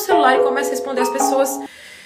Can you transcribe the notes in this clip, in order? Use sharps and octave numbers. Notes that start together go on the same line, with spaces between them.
G#4 E5 F5 A5
F#4 G#4 B4
G#4 A4 A#5
C#4 D4 E5 G#5 C#6 D#6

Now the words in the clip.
celular e começa a responder as pessoas